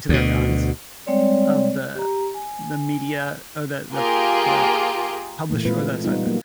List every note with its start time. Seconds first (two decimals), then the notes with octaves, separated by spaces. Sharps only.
0.09 D2 B2
1.07 G3 G#3 C4 C#5 D5
1.95 G4 A#5
2.34 G#5
3.93 A#3 F4 G4 G#4 A#4
5.50 A#2 E3 A3 A#3
5.65 A#2 G#3 C4 F4 B4
5.85 A4
6.04 G3 B3 D#4 F4
6.26 F#3 A#3